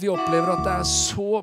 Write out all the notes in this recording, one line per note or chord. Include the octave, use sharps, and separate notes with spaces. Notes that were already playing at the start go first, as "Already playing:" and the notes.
E4 F#4 D6
D2